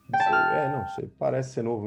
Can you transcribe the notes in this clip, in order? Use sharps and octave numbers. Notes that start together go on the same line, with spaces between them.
G5
A5
E5
F6